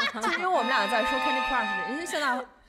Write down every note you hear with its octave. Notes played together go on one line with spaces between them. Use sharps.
C4 D#5 G5 A5 D#6